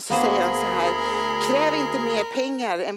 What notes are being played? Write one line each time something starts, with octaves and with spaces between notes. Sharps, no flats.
D2 A#3 B3 G#4 A#4 C5 B5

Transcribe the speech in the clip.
så säger han så här, kräv inte mer pengar än